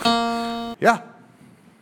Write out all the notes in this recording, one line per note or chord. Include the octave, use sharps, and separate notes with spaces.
A#3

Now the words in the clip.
yeah,